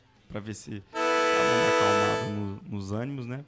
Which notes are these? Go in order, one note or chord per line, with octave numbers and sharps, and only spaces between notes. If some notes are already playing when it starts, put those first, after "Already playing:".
B3 E4 A4